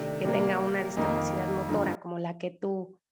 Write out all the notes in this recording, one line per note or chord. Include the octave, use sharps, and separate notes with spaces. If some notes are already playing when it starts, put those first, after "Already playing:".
Already playing: C3 D#3 A3 D4
C3 G3 A#3
F2 D#3 A#3 D#4
G2 D3 F3 A#3 D#4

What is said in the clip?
que tenga una discapacidad motora como la que tú